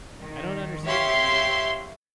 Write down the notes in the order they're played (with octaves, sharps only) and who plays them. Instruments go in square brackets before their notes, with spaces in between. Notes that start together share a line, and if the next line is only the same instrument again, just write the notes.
[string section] D#3
G4 C#5 E5 F5 C6